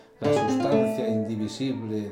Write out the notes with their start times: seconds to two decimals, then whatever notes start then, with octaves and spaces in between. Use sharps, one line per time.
0.24 D3
0.36 G#4
0.48 C4
0.60 F4
0.72 A3